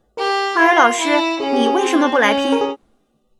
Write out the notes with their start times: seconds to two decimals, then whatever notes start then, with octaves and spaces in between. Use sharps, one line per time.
0.17 G4 A#4
0.59 F4
0.99 E4
1.39 C#4 G#4
1.53 G4
1.66 G#4
1.80 C4
2.21 C#4
2.52 A#4
2.61 G#4